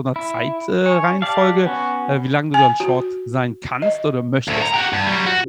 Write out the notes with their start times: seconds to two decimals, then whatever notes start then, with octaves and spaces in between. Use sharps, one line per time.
0.16 E4
0.86 C#5 G#5
1.22 G4 D5 F5 A5
1.66 B3 C#4 F#4
2.54 G#5
2.80 F#4
3.82 D#5
4.48 D2 A2
4.62 A#5
4.74 F#4 G4
4.93 G2
5.07 F#3 G3
5.26 F#4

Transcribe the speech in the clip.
einer Zeitreihenfolge, wie lange du dann short sein kannst oder möchtest? Also